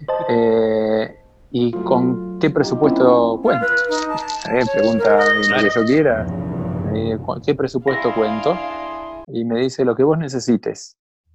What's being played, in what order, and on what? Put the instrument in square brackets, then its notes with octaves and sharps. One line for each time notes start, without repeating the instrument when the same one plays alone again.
[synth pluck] C5 D#5 A5
[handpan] F#3 A3 F4
D#4 F4 G4
A#3 C4 C#4 E4 F4
[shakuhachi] F4
B4
D#4
A5
C#5
A#4
D#5
[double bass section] F1 A#1 E2 G2 A#2 C#3
[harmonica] D4 G#4 C6 [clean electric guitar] E4 [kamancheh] F5 [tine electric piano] A#6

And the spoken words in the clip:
Eh, ¿Y con qué presupuesto cuento? pregunta lo que yo quiera. ¿Qué presupuesto cuento? Y me dice lo que vos necesites.